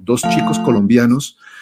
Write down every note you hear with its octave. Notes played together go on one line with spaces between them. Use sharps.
F3 A3 F5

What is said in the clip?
dos chicos colombianos